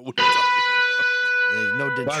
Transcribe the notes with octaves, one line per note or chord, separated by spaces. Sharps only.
B4 B5